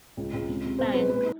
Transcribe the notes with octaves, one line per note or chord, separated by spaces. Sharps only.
C#2
C#2
C3
C3
B2 C5
G#3 B4
A#2 B4